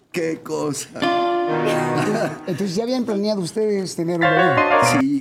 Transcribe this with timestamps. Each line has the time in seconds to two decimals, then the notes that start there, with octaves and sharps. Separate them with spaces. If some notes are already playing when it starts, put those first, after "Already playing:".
1.02 D4 F4
1.47 B2 D#3
4.21 C5 C#5 F5 A6 B6
4.37 F#4 C#5
4.57 D4 D#5 C6 C7 D#7
4.70 A#4 C#5 D5 F5
4.82 B2 D7